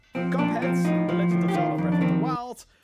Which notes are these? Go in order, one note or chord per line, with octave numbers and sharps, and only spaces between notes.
F3 C4
A#2 D4
F3 C4
A2 D#4
F3
A2
G4
D#3 F4
F2
D4
D#3 C4